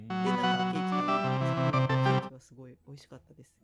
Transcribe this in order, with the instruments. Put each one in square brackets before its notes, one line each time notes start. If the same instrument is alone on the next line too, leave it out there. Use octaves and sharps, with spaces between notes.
[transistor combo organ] F#3
B3
F#3 F#5
F#3
F#3
D4
G3 E5
C3
E3
C3
C3 D5
C3 A4
G3 G4